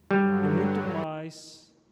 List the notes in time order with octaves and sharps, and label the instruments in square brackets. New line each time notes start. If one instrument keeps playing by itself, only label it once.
[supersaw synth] G2 D3 F#3 [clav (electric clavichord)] G3